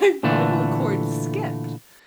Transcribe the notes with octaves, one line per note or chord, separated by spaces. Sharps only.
A#2 D3 E3 A3 D4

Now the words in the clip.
My vocal cord skipped.